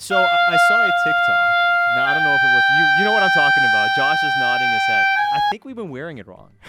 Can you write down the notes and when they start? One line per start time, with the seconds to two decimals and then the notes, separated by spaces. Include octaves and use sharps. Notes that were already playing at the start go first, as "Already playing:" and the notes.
0.12 F5
0.51 F5
0.89 F5
2.06 G5
5.17 G#5